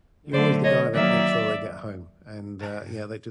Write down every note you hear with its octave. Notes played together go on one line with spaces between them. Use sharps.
D3 F#3 A3 C5 D5
C#5 D#5
D#3 F#3 A#3 D5 E5